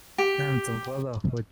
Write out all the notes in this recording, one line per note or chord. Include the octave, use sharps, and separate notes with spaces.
G4